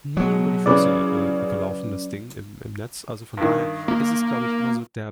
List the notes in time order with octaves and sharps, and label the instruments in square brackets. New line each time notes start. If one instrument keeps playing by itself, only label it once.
[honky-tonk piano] B2 G#3 [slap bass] F#3
[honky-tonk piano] C#3 E3 [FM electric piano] C#4 B4 D5
[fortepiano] G2 D#3
[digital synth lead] A#3